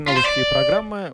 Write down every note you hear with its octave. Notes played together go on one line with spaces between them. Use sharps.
F4
C5
D5